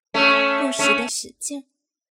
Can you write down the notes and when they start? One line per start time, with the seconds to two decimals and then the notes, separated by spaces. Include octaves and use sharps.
0.14 A3 C#4
0.79 A3 C#4